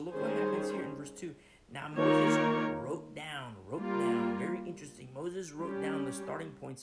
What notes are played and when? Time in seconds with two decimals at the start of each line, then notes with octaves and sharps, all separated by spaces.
0.13 D#3 G3 C#4 G#4 C5
1.95 D#3 A#3 F4 A#4 C#5
3.77 G3 A#3 F4
5.59 G3 C#4 G4